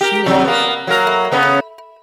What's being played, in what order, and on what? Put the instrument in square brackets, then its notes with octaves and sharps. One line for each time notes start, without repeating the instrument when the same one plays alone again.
[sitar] G4 A#4
C3 F#3 G3
A#3 B3
F#3 A#3 A#4
C#3 B3 C#4